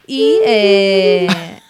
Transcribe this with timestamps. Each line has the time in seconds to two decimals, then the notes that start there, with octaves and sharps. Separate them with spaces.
0.18 A4
0.61 G4
1.03 G#4
1.19 F#4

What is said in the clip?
Y eh,